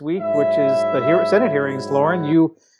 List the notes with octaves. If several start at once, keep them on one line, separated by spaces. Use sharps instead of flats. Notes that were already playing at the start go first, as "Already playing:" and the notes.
G#2 F#3 E4 E5
F#5